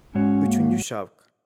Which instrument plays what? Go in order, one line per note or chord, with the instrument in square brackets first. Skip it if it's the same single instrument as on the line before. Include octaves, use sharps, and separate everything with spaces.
[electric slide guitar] G#2 G#3 F#4 C#5 [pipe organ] C#4
[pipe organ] A#3